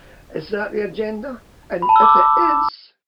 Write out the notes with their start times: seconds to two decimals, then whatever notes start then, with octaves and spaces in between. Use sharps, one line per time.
1.82 B5
1.89 A5
1.96 E6
2.02 D6
2.09 E6